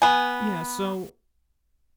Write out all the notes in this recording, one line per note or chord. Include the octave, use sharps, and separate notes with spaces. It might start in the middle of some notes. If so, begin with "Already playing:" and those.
B3 G#5